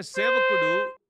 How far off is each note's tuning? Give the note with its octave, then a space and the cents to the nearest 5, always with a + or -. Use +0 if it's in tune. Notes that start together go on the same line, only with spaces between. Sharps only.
C5 -10